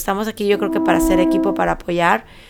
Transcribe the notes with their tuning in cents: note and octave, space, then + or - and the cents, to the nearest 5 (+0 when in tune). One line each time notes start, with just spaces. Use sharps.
C4 +0 E4 -25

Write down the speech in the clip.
Estamos aquí yo creo que para ser equipo, para apoyar